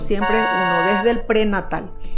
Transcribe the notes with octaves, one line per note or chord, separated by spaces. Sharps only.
C#5 F#5 A#5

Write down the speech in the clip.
siempre es uno, desde el prenatal.